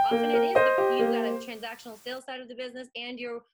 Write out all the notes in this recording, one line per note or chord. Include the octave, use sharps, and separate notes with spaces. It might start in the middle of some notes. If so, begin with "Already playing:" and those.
Already playing: G5
A#3
A#4
C5 D#5
G4
A#3